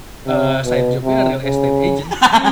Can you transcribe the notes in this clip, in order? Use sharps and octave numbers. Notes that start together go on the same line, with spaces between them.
C3
B2
C3
C#3